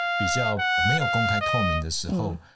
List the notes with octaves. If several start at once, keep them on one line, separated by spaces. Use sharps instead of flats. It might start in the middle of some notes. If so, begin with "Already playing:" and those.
Already playing: F5
F#5
F5
D#5